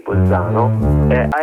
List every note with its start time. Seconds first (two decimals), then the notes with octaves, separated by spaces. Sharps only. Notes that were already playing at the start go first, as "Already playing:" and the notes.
0.10 F#2
0.45 A2
0.82 D2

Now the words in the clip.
Bolzano, eh, ha